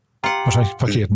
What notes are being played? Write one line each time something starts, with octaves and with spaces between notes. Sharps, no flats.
F4 G4 F#5 A#5